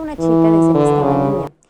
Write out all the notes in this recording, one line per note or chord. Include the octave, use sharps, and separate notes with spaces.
E3
D3
C#3